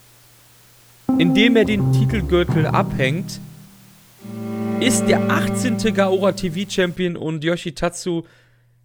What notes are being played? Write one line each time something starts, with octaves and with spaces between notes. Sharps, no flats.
C4
D#1
C3
C#2
B2 D#3 G3
A2 G3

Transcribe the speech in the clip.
indem er den Titelgürtel abhängt ist der 18. Gaora TV Champion und Yoshitatsu